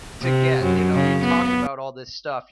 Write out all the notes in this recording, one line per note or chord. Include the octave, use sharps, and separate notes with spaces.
C3
F#2
C#3
B3